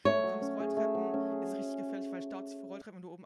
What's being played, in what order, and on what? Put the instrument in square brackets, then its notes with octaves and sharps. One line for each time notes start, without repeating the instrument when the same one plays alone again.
[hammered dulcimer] A3 [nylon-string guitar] C#5
[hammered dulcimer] F#3
C#4
G#4
A3
F#3
C#4
G#4